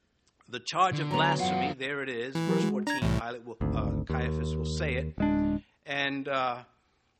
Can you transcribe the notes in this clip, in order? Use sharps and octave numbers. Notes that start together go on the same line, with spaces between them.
D3
F#3 B3 A#5
F#2 F4 F#5
E3
F#3 G4 A#4
G#3 F#4
D4 A#5 G#6
C2 A2 E3
G#1 D2
D#2
D1 G#3 D4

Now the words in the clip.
the charge of blasphemy, there it is, verse 14, Pilate will, uh, Caiaphas will say it. And uh,